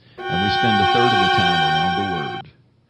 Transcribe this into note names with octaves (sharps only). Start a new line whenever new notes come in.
F#4 G5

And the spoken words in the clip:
And we spend a third of the time around the Word.